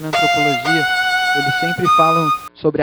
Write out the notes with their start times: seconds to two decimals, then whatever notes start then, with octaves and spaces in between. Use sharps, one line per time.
0.12 F5
0.65 F#5
1.85 D#6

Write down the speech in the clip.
na antropologia, eles sempre falam sobre